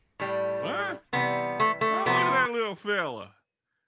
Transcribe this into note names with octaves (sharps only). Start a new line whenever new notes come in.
A2 G3
C3 E3 G3 B3
A3
A3
C3 F3 A3 B3